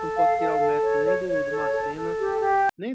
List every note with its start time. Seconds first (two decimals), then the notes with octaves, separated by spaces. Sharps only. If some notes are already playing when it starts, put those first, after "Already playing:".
Already playing: A4
0.15 F5
0.38 A4
0.60 A4
0.83 C#5
1.05 C#5
1.28 C#5
1.49 A4
1.72 A4
1.95 A4
2.18 G4
2.40 G4